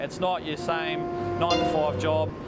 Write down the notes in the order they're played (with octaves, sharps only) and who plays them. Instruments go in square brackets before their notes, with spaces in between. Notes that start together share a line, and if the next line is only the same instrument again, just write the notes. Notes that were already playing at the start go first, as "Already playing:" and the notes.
[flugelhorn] F4
[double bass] G2
[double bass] D2 F3 [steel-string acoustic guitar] D#4 B4 C5 [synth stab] F5
[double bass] G2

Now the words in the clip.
It's not your same nine to five job